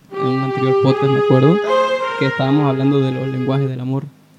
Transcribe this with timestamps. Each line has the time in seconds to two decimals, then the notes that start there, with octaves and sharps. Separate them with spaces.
0.12 G4
0.50 G4
0.88 G#4
1.67 C5
2.04 A#4
2.43 G#4
2.81 G#4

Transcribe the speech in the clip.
en un anterior podcast, me acuerdo, ajá, que estábamos hablando de los lenguajes del amor,